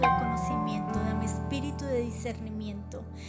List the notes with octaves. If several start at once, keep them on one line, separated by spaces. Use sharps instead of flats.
B1 A#2 F#5 G5 C6 G6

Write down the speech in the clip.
de conocimiento, dame espíritu de discernimiento.